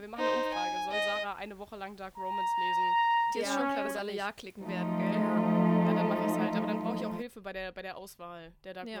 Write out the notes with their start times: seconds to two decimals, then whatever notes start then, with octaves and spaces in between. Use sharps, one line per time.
0.18 D#4 C5
0.54 G#5
0.92 D#5
2.19 A#5
3.44 C#4
4.60 F3 F#3 A3 D#4 F4